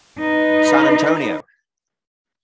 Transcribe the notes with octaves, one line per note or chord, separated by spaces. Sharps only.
D#4 B4